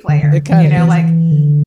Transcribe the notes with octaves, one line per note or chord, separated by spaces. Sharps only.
D3
D3
E3
D3
E3
D3